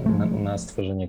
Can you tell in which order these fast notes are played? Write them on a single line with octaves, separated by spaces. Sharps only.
A3 G#3 F3